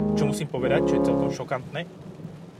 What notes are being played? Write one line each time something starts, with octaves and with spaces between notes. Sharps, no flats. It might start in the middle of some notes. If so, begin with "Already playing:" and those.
Already playing: D#2 D#3 G#3
C#2 C#3 F3